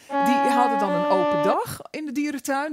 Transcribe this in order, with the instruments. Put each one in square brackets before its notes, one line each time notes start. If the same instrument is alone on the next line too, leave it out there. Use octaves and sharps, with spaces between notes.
[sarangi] C#4
D4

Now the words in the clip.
Die hadden dan een open dag in de dierentuin.